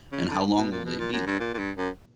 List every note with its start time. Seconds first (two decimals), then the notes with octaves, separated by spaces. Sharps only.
0.12 C#3
0.30 D3
0.58 B2
0.71 A#2
0.85 B2
0.99 A#2
1.13 F#2
1.27 G2
1.40 A#2
1.54 A#2
1.59 G2
1.77 F#2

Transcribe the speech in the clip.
And how long will they be there?